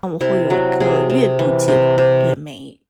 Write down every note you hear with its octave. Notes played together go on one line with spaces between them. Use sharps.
C3 E4
F#3 F#4
C3 G#4
C3
E3
C3
C3